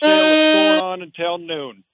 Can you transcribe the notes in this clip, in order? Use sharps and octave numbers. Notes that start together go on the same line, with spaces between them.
D#4